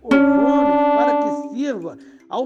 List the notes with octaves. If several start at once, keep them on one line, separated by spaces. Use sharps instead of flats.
C#4 D4